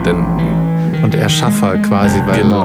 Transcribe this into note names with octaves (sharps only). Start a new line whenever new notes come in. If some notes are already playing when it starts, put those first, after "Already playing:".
Already playing: A1 A2 F3
E3
D#3
D#3
D#3
G#3
G#3
F1 E2 B2 G#3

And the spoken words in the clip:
Denn Und Erschaffer quasi, weil Genau.